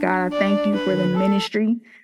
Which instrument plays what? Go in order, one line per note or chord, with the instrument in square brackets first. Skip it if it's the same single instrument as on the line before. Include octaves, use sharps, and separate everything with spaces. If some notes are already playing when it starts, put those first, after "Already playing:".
Already playing: [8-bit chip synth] D4
[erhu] D5
B4
A4